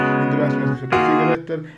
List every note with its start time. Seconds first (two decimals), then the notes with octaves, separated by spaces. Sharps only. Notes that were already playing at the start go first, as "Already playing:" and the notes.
Already playing: C#3 G#3 B3 F#4
0.92 D#3 A#3 F4 F#4 G#4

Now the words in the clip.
Inte vem som helst kan köpa cigaretter.